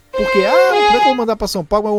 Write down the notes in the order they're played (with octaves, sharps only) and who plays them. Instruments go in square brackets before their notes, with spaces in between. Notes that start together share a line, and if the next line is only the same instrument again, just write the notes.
[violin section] C5
G#4